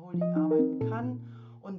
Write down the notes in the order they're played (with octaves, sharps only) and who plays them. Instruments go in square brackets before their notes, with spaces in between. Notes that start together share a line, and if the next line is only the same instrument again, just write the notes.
[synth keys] F3
D#5
D#4
A#4
C4
A#2 A4
A#2